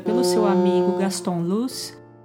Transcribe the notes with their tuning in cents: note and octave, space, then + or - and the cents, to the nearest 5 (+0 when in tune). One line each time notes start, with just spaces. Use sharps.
F3 +45